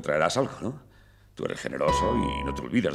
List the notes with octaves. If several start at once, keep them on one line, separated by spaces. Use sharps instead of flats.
C#2 F#4 B4 B5